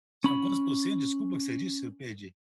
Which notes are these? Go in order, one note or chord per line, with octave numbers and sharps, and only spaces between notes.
C#4 B5